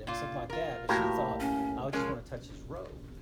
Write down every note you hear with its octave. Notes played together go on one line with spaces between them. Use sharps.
A#2 F4
F4 A#4
A2 A#3 F#4 G4 A#4 A#5
C#4
F3 G#3 C#4 A#4